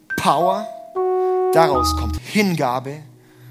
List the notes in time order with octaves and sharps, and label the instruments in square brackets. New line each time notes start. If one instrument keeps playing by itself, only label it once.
[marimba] G6
E5 F5 C#6
[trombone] F#4 [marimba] C#6
[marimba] D#2 G#5 D#6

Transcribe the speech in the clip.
Power, daraus kommt Hingabe